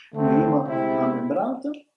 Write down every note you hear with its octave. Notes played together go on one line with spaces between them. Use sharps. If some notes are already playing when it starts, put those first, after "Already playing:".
D3 A3 C4
C3 G#3 C4 E4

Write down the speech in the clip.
Но има а, мембраната,